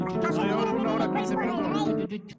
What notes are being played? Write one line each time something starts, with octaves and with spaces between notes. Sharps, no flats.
F#3
A3
D#3
G3
A3
C4
D#3
F#3
F#3
C4
A#3
D4
D#3
A3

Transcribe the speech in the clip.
Más Ah, una hora, 15 minutos.